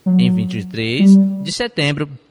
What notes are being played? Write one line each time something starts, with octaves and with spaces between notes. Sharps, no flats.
F#3
G3